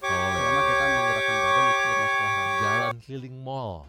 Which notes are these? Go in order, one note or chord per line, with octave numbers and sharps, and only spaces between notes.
G4 C#5 C#6 D6